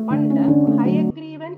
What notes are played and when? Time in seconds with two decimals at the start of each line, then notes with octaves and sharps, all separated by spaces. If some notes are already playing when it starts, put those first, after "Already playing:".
Already playing: A3
0.10 D3
0.30 C#4
0.48 D3
0.67 A3
0.85 F#3